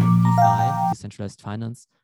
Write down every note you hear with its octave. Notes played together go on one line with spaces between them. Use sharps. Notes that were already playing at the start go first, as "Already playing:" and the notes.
Already playing: A#2 F3 D6
A#5
F5
G5
G5